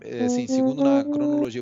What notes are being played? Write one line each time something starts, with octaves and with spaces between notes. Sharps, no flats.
B3
C4
C#4
D4